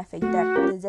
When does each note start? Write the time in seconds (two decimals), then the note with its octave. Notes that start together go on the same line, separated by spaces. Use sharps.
0.21 A3 F#4
0.56 C#4 F4 G4 A#4